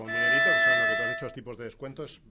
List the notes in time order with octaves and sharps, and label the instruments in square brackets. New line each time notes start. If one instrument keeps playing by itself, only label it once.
[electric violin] E5 A6